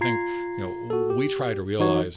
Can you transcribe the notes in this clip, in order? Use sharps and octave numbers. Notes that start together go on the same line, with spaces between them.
F4 A#5 G#6 C7
F#4 A4
G4
E3 D#4 F#4 C#5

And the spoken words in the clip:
think you know we try to realize